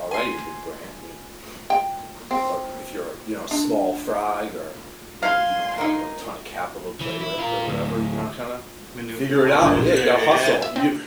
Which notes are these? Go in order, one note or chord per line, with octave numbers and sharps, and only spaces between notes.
G#5 C6
G5
C4
D4
F5 G#5 C6
D#4 A#4
E3
E4
F4 A#4
D2 A2
G1
A#1
B6
G4
A6
E5
C4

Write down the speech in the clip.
already a big brand. I mean, or if you're you know a small fry or you know you don't have a ton of capital to play with or whatever, you kind of kind of Maneuver figure it out. around Yeah, you gotta yeah. hustle. You,